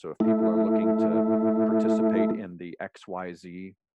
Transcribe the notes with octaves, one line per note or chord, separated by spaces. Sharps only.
A3 E4